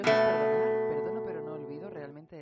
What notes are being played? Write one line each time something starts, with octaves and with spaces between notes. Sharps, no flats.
B2 A3